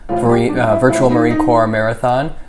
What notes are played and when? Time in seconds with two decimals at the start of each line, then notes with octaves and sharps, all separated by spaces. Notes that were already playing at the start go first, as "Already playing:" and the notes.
0.09 A2 F3 F4
0.29 G4
0.49 B1 D4
0.69 E4
0.90 A2 F3 E4
1.11 D#4
1.30 D#4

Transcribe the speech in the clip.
uh, virtual Marine Corps marathon